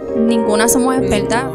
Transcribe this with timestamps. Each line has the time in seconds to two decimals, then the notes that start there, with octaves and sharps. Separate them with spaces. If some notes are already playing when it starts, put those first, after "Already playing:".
Already playing: C#3 G3 A#3 D#5
0.08 C#5
0.28 A#4
0.48 C#3 G3 A#3